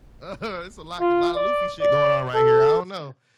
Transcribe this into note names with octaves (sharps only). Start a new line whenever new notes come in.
F4
D5
D5
A4